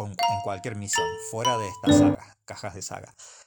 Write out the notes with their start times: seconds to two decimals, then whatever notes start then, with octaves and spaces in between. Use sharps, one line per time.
0.19 F5 A#5
0.93 A4 A#5 A6
1.45 B5
1.87 G#1 D3 B4 D5